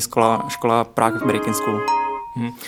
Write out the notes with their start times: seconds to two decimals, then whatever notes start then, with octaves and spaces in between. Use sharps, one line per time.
0.18 F5 B5
1.03 E4 F6
1.21 C#4 D#4 G#4 C6
1.88 A#5